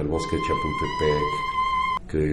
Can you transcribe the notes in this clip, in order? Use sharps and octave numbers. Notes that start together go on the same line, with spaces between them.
C6
B5
C6
C6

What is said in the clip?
el bosque de Chapultepec que